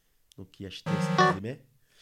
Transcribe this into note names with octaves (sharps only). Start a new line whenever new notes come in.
D#3 F3 F#3
F#4 D5